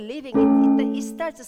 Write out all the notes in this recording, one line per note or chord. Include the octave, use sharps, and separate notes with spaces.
A3 C#4 A4